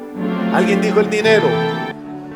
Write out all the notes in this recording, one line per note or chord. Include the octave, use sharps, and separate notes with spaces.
F3 F#3 A3 C4 D4 F4
C3 E3 A#3 A4 G5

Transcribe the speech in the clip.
Alguien dijo el dinero.